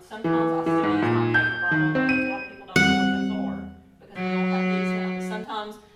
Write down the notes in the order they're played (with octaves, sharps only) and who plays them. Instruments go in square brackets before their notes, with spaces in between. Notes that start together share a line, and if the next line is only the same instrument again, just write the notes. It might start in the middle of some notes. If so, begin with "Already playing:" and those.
[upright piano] E3
E3
G#2
A#2
G6
D#3
C4
D#7
[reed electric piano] E2 G3 C4 [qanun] F#5
[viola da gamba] F#3